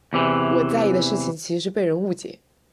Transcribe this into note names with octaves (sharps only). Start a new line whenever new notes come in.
E2 C3 E3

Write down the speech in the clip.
我在意的事情其实是被人误解。